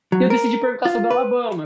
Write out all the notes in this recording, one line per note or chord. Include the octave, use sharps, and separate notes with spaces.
F#3
A#4
F4
B4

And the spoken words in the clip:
E eu decidi perguntar sobre o Alabama.